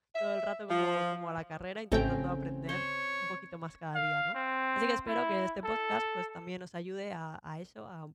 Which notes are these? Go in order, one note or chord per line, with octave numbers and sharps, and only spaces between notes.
E5
F3
A1 C#3 A3 C4 G5 A#5
C5 C#5
F5
C4
E4
A4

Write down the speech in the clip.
todo el rato como, como a la carrera intentando aprender un poquito más cada día, ¿no? Así que espero que este podcast pues también os ayude a, a eso, a un